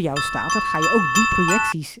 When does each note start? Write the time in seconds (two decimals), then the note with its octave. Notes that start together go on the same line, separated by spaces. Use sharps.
0.16 C#6 E6 A6 E7
0.50 C#6 E6 A6 E7
0.82 C#6 E6 A6 E7
1.15 C#6 E6 A6 E7
1.48 A5 C#6 F#6 B6 E7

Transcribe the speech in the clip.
jou staat, dan ga je ook die projecties